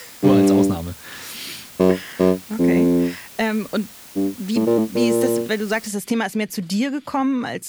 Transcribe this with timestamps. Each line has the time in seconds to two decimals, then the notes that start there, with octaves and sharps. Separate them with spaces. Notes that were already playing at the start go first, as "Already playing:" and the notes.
0.23 G2
1.80 F#2
2.20 F#2
2.59 F2
4.16 G2
4.56 A2
4.67 A#2
4.78 A2
4.95 A#2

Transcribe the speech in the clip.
nur als Ausnahme. Okay. Ähm, und wie, wie ist das, weil du sagtest, das Thema ist mehr zu dir gekommen, als